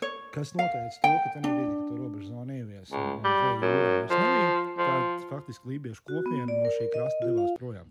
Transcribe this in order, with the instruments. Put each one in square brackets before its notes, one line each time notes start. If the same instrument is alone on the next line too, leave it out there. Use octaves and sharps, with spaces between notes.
[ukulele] C#5
F5
G5
D4
[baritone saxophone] C#2
G3
F#2
F3
F3
[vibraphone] F#4
B3
D5
A#4
A#4
D#5
F4
F5